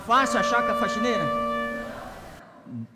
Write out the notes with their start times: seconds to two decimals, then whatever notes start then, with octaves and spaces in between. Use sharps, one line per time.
0.17 A#3 D5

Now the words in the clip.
fácil achar que a faxineira? Não.